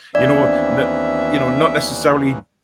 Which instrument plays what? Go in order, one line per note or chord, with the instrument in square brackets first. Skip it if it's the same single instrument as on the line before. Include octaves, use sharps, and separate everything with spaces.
[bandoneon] D#2 E3 [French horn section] B3 C4 D4 [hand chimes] D5 [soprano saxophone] E5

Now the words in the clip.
You know, n- you know, not necessarily